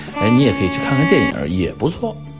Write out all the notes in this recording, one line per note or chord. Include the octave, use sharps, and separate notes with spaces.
D4
C#4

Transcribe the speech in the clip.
哎，你也可以去看看电影，也不错，